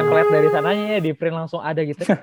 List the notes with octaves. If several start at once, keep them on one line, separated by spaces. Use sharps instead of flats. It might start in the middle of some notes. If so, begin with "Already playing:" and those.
Already playing: G#4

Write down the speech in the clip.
template dari sananya ya di print langsung ada gitu.